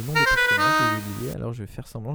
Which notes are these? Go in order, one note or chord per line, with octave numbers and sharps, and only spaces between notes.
A#4
C5
B4
B4
D#4